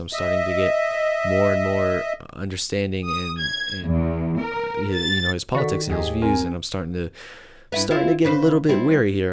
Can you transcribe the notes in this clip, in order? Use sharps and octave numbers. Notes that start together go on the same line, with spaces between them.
D#5 E5
D#6
G#6
E2
A#4
A6
D#3 F#4 A4 D5 C#6 B6
D#2 G4 G#4 D#5
C4 A#4 G#5
G2 E4 B4
C4 E4 F4
C#3 B4 C5
G3 C4 E4